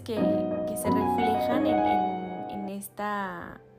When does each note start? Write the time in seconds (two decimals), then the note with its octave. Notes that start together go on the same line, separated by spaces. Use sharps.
0.17 G#2 F#3 B3 D#4 D#5
0.51 D#5
0.84 F#2 F#3 B3 B5
1.01 G#5
1.18 F#5
1.34 D#5
1.52 G#2 G#3 D#4 C#5
1.60 D#5
1.69 F#5
1.78 G#5
1.86 F#5